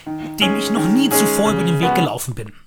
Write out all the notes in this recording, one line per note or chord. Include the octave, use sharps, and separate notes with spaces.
D#3
G#3 C#4 G#4
D#3
G#3 C#4 G#4
C#3
G#3 B3 F#4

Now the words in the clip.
dem ich noch nie zuvor über den Weg gelaufen bin.